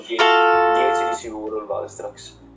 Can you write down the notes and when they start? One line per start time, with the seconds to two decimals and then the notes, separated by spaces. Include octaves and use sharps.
0.19 F4 F#4 A4 F5